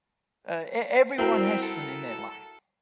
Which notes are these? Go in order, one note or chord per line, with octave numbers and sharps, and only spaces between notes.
C4 E4 F#4 A#4
A4